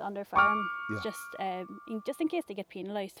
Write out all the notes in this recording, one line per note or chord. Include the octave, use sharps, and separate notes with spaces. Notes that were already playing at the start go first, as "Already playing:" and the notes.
C#6 D6 F6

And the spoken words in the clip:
on their farm Yeah. just um, in, just in case they get penalised